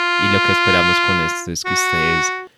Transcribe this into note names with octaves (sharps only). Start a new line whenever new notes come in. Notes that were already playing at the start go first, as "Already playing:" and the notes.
Already playing: F4
F#4